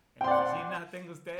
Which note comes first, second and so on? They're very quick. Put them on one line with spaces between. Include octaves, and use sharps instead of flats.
G5 C6 D5 F#5